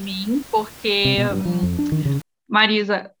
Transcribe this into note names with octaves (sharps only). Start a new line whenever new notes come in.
C3
B2
G2
F3
F2
D4
D#3
C#3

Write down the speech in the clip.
Mim, porque hum, Marisa